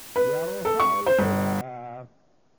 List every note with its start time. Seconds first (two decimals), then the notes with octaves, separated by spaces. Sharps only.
0.16 B4
0.65 A4
0.80 C#6
1.06 C5
1.19 G1